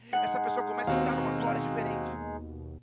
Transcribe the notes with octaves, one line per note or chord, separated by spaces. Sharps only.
G#3 D#4 G#4 F#5
D#2 B2 C4 F#4 F5